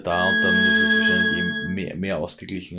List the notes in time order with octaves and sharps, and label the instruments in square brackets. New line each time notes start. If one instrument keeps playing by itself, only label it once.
[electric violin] A3 G#6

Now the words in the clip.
da und dann ist es wahrscheinlich eben mehr, mehr ausgeglichen,